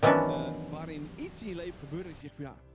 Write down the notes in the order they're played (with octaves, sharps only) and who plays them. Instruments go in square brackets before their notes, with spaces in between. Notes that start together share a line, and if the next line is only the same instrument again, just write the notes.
[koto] D#3 E3 F#3 B3 C#4 D4